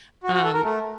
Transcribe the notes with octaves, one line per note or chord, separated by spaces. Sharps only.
F#4
F#4
A4
A#4
A3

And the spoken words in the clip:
um,